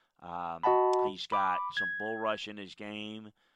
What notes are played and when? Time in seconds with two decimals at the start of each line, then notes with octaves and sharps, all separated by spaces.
0.63 F#4 D#5 F#5 A5 B5
1.32 B5 D6
1.77 G#6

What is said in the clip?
Um, he's got some bull rush in his game.